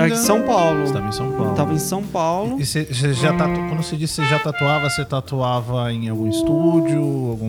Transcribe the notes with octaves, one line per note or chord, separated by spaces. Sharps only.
G3 C#4 E4 C5 D#5
D#4 G4
D3 F#3 B3
F3
A4
F5
E4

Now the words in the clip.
Era de São Paulo. Estava em São Paulo. Tava em São Paulo. E você, já tatu... quando você disse que você já tatuava, você tatuava em algum estúdio, algum